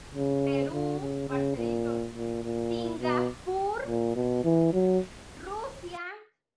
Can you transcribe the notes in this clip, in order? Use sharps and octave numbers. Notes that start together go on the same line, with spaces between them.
C#3
D3
C#3
C#3
A#2
A#2
A#2
B2
A#2
B2
E3
F#3